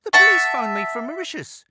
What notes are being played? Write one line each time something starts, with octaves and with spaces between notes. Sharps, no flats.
E5 F#5 A5 C#6